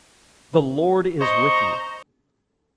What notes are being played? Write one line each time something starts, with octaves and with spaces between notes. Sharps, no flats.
C5 D#5 A#5 C#6